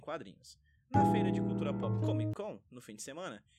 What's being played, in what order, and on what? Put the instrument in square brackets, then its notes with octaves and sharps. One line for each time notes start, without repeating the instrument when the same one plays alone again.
[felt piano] A#1 E3 G3 [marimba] G#5
[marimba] A2
[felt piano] D#4